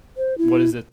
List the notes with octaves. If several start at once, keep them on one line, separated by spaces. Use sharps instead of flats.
C5
E4